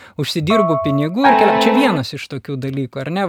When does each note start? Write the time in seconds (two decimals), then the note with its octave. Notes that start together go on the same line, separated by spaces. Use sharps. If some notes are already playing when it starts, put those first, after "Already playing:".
0.50 E5 C#6
1.24 A3 C4 B4 G5 G#5 A#5